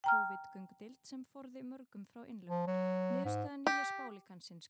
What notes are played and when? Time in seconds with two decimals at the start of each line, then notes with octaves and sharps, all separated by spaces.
0.04 G5 A#5 F6
2.49 F3
2.67 F#3
3.25 G#2
3.67 G4